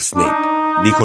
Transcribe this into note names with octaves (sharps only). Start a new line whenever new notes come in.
D4
D#4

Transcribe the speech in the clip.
Snape, dijo